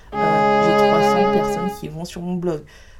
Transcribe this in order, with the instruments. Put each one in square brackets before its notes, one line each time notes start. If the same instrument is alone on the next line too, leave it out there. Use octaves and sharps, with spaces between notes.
[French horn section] C#3 G#3 [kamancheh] G#4